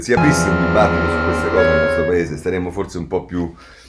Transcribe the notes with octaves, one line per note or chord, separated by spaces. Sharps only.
E2 E3 F3 C4 D4 G#5 F6
G4 C#5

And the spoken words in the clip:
Si aprisse un dibattito su queste cose nel nostro paese, staremmo forse un po' più